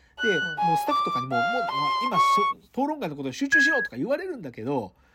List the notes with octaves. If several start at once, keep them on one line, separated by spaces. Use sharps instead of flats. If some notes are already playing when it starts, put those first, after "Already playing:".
F#6
G#5
D6
F5
C6
C#6
G#6